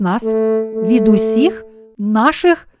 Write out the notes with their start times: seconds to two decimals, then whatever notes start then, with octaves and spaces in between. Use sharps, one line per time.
0.23 A3
0.75 A3